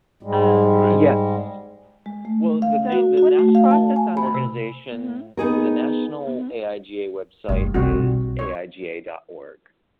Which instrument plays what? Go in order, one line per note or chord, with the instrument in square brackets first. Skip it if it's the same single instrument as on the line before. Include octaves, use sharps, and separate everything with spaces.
[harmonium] G#2 G3 G#3
[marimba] G#3
A3
F5
F#4
F#4
A3
F5
A5
G#5
B5
C3
[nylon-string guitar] B3 D#4 G#4 A#4
[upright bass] F#1 D2 [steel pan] G3
[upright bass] C2 [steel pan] G3 C4 F#4
[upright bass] B1
[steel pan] C#5